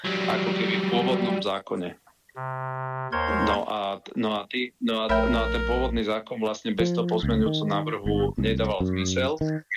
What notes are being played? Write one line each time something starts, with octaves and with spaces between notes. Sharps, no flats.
F#3 G3
C3
D#2 A#4 C5 C#5 C6 G#6
A#1 A3 A#4 C#5 E5 G5 B5
F3
C#2
D#3
G1
C2
F#2
D#3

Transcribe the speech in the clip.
ako keby v pôvodnom zákone. No a, no, a ty, no, a, no a ten pôvodný zákon vlastne bez toho pozmeňujúceho návrhu nedával zmysel.